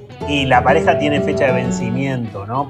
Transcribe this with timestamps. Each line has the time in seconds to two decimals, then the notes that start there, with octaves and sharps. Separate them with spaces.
0.20 E2 A4
0.36 D3
0.52 E2
0.68 G3
0.84 A2
1.00 A2
1.16 G3
1.32 A2
1.48 F#3 A4
1.64 F#3
1.80 F#3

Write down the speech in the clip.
y la pareja tiene fecha de vencimiento, ¿no?